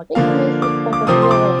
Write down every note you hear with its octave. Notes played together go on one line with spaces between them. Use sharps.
D3 F3 A#3 F5
D6
D6
C3 F3 C4 D#6
C6
D6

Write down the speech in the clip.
regelmäßig kooperiere. Und